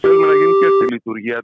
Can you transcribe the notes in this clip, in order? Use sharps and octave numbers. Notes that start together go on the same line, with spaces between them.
G4